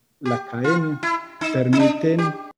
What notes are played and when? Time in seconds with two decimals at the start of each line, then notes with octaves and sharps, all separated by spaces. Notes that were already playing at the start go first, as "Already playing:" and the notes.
0.25 G4
0.64 F4
1.03 E4
1.41 D#4
1.73 D#4
1.79 D4
2.18 G4